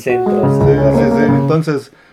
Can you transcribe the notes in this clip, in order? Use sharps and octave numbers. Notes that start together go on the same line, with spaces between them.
F#4
G#3
C#3
C#2
C#4
A#3
A#3
C#3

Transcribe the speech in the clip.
centro. Sí, sí, sí, Entonces,